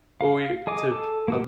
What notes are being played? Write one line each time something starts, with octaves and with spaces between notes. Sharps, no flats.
F5
G#4 D#5 G#5 D6
A4
A#3 F#4 G4